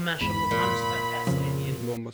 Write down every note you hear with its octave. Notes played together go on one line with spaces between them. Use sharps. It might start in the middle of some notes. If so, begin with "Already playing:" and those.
G1 E2 G#2 B5
A#2
F2 C#3 F3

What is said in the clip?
məşhurluğuna müsbət təsir eləyirdi. Bomba